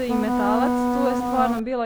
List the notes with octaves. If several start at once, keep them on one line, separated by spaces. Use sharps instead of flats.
B3
B3
B3
A#3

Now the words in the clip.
i Metalac. Tu je stvarno bilo